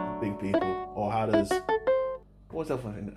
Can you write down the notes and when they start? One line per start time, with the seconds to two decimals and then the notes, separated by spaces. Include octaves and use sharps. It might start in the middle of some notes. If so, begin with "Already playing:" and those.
Already playing: F#3 A3 D4
0.54 E4
0.61 F#4
1.33 E4
1.51 F#4
1.69 A4
1.87 C5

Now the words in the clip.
big people, or how does what's the other thing?